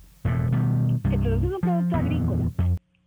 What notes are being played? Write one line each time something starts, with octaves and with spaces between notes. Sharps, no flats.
E1 F2 A2
B2 D#3 G3
C2 G2 C3
F3
D#1 F2 E3 B3
F2